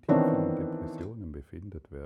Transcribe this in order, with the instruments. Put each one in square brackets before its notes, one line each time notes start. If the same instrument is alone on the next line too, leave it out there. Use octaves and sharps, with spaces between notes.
[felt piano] D#3 E3 B3 C4 D4 C#5